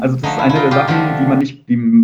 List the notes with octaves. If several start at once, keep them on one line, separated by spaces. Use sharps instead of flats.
D3 F3 A3 D#4
E4
E4
D#4 F4
F4 G4
D3 F3 A3 F4 G4